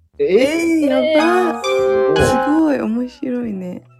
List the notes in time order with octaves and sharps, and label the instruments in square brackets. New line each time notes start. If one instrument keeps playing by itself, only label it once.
[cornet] A#3 [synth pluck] F#5 G#5 D#6
[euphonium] G4 [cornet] C5 [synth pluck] D6
[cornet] C4 [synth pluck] G#5 F#6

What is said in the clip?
ええー、やばすごい。すごい面白いね。